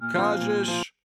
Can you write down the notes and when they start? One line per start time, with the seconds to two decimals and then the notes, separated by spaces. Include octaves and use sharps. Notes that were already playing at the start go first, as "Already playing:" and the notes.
Already playing: A#2 F6
0.15 F3 C4 F4
0.41 A#2
0.68 F3 F4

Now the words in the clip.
kažeš...